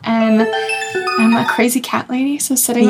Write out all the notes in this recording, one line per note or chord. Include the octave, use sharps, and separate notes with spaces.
E5
A4
G5
E7
A6
F#4
D#6
D#7
A#5
A5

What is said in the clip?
And I'm a crazy cat lady, so sitting yeah.